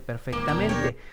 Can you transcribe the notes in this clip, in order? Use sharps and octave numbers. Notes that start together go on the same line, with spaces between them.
G#1 A#3
D#2 B2 D4 G5 A#5
G4 A#4 C#5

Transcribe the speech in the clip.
perfectamente.